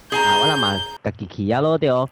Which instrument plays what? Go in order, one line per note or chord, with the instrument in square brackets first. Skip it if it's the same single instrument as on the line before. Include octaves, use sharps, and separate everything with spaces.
[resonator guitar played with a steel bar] G#4 G#5 A#5 [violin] G6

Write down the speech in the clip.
啊，我那嘛家己去呀咯，对哦。